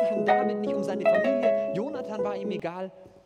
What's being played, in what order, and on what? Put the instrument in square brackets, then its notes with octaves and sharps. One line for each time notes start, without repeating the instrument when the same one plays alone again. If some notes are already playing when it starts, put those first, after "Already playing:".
Already playing: [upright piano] B4 [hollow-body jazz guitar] E5
[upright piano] G#3
[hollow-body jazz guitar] D#5 F#5
[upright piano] G#3
C#4
G#3
[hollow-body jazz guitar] E5
[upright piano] G#3 [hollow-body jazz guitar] D#5
[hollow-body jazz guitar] C#5 E5
[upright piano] G#3 [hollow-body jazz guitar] C#5 E5
[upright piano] C#4
B4
B4
G#3